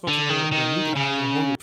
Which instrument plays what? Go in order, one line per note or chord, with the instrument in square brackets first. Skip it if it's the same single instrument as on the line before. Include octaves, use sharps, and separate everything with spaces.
[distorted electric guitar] D3
D#3
D#3
C#3